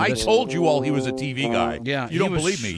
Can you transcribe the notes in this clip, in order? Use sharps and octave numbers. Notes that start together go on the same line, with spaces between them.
A2
C3
A#2